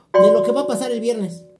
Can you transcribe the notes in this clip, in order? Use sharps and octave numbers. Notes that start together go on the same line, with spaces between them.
F#4 D5 G5 C6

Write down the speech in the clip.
de lo que va a pasar el viernes.